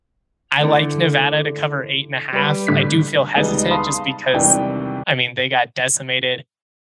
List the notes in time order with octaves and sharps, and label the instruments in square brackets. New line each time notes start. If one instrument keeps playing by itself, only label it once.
[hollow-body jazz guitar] D3 E3 A3
G3 B4
[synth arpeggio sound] A2 D3 B6
[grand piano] C#2 G3 B3 D#4 G#4 G7
F5 A5 B5 C6 D#6
G#1 E2 G2 C3 D5 G5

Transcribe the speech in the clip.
I like Nevada to cover eight and a half. I do feel hesitant just because, I mean, they got decimated.